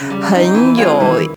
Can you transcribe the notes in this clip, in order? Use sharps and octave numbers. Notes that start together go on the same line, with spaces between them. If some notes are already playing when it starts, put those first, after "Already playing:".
Already playing: C#3
G3
C4 D#4
E3
G#3 C4 F4
D#3 E3